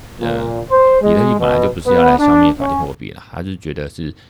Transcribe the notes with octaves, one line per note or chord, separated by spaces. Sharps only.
A#2
C5
G#3
B2
B3
D4
C#4